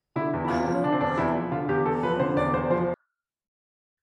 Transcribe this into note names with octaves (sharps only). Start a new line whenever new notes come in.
D3 E4
E2
E4
E2 F4
F3
D3 D4
C4
E2 D4
E2 E4
F3
D3 F4
E2 G4
E2 A4
F3 B4
D3 C5
E2 D5
E2 C5
F3 C5